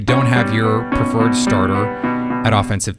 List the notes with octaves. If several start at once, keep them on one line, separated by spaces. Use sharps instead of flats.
B2 C#4
G3
B3
B2 C#4
B2
G3
B3
B2
B2